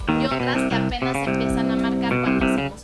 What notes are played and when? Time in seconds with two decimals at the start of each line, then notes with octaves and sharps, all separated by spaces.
0.09 D#2 D#3
0.31 C3
0.40 B2
0.55 C2 C3
0.71 C2 C3
1.02 C3
1.15 C#3
1.27 C2 C3
2.11 B2
2.26 C2 C3
2.42 C2 C3
2.58 C#3